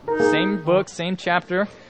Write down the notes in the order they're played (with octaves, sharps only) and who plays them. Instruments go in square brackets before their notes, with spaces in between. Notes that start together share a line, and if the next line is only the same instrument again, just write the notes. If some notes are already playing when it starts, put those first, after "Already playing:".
[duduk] D#4 [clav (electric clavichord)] A#4 A#5
[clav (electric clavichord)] A#3 G#4
[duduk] D#3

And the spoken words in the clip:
Same book, same chapter,